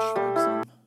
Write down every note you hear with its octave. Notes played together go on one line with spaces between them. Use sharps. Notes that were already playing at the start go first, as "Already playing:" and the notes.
Already playing: A3
G3
E4